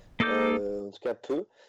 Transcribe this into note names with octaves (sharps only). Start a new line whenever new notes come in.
A#3 D#4 A4 D6 G6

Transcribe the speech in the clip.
euh, en tout cas peu.